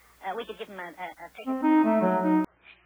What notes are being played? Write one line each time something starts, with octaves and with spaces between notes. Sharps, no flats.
C4
D#4
A3
F#3
D#4